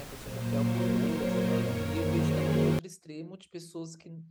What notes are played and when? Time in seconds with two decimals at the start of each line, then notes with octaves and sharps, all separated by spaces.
0.22 A#2 F#3 A#3 C5 D#5
0.56 A#4 C#5
0.91 A#4 C#5
1.25 C5 D#5
1.60 F#2 D#3 A#3 A#4 C#5
1.94 G#4 C5
2.29 F#4 A#4